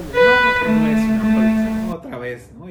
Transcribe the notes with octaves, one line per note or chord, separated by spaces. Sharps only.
B4
A3
A3